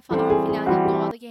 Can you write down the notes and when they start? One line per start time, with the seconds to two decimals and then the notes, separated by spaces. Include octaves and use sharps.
0.11 E3 G3 C4 A4
0.30 G#4
0.49 G#4
0.66 E3 G3 C4 F#4
0.85 G4